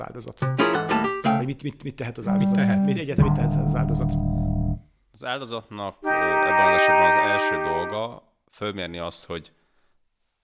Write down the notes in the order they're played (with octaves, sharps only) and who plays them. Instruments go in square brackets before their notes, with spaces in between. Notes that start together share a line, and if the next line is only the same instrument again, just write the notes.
[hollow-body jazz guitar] C3
F3 C#4 E4 F4 G#4 A#4
G#2 E3 A4 F#5
D#2 A2 G3 A#3 G#4 A5
G4
C2 C#3 A3 F5 G5
[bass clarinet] G3
[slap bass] D1 D3 D#3 G3
[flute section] D#4 G4